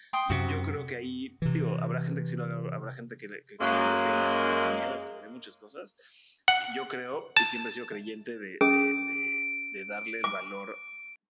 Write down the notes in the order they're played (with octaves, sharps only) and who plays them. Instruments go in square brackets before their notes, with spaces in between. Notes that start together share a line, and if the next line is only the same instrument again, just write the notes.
[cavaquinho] G5 C6 D#6
[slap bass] F#2 C3 [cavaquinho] F#4
[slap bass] C3 E3
[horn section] F#2 G#3 A#3
[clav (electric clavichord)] F#5
A5
[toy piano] C#4 G#4 D#6 [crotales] D7
[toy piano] D6